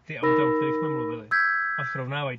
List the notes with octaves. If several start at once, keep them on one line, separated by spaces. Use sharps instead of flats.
D#4 A#4 B5 E6 A#6
E6 G6 G#6 B6